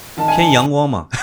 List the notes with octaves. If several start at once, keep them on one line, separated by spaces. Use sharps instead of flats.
D#3 A5
G#5
A5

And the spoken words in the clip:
偏阳光嘛，